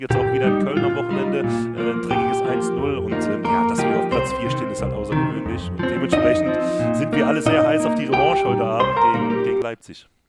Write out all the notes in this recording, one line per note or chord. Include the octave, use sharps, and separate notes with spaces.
A#2 G4
G3 D#4
A#2 F4
G3 D#4
A#2
F3 A#3
A#2 G4
F3 A#3
F2
F3 A#3 D#4
F2 A#3 A#4
F3 A#3 D#4 G4
C2 C4 C5
C3 D#3
C2
C3 D#3
F2
F3 C4
F2 D#4 D#5
F3 C4
A#2
A#3 D#4
A#2 D#4 D#5
A#3 D#4
C2 G4 G5
A#2 G3 D#4
C2 C5 C6
A#4 A#5
A#2 G3 A#3 D#4 A#4
G4